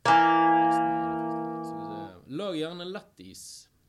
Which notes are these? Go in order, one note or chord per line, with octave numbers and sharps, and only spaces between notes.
E3 A#3